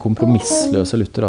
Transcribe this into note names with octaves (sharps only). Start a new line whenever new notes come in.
E4
F#4
A#4
D#4
C#4